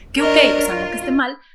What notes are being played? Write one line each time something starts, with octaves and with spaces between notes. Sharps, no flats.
D4 A#4 C#5 D#5
F4